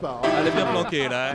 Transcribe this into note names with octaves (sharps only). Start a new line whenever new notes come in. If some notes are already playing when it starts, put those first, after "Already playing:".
G#1 D#4 E4 G4 E5